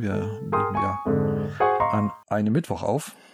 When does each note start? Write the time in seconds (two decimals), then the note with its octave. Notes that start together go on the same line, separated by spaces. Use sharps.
0.12 A4
0.52 G#4 A#4 G5 C6 D#6
0.75 G#5 C#6
1.05 F2 G#2 D3
1.60 F#4 G#4 C5 F#5 G#5 C#6
1.80 D#5 F5 A#5 C6 C#6